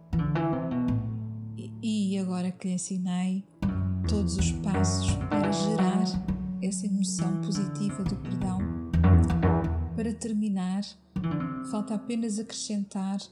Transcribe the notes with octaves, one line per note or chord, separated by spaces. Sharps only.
E3
D3
E3
C3
B2
A2
G2
F#2
E2
E2
F#2
D3
C3
D3
E3
F#3
F#3
F#3
E3
D3
C3
C3
B2
F#2
E2
E2
F#2
E2
E2
F#2
E2
E2
F#3
E3
D3
C3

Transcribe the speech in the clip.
E agora que lhe ensinei todos os passos para gerar essa emoção positiva do perdão, para terminar, falta apenas acrescentar